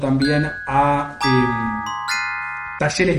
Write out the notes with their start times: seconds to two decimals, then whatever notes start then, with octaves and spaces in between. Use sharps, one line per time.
0.22 F#6 G#6
1.21 G#5 A#5 D6 D#6 G#6 B6
1.86 C6
2.08 F6 F#6 A6 B6 C7 D#7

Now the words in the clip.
también a Talleres